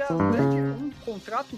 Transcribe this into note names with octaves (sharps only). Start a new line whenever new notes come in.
E3
G2
A#3
C#3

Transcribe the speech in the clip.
é grande, um contrato